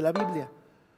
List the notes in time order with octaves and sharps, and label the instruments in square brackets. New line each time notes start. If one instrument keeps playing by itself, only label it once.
[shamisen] A4 D5